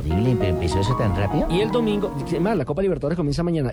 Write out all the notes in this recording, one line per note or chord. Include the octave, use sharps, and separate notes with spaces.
F#3 F5
F#3
F#3 D#5
A#2
D#4 A#5
G#3 B5 C#6
F3
F5
G#3
G#5
D#4 F#5
A#3 G#5
D#3
D#4 B5
C#4
A#3
F3
F3